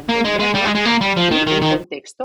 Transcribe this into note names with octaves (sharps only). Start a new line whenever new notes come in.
A#3
G#3
G#3
G3
G#3
G#3
A#3
G3
F3
D#3
D#3
D#3